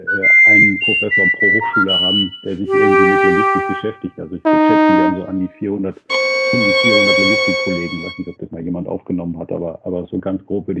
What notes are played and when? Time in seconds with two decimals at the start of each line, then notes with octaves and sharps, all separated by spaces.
0.08 F#6
0.23 C7
0.81 F7
1.11 B6
1.40 B6
1.61 A#5
1.73 F6
1.89 F#7
2.67 G4
4.46 D#4
6.10 C5 C#6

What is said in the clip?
einen Professor pro Hochschule haben, der sich irgendwie mit Logistik beschäftigt. Also ich würde schätzen, wir haben so an die 400, um die 400 Logistikkollegen. Ich weiß nicht, ob das mal jemand aufgenommen hat, aber, aber so ganz grob würde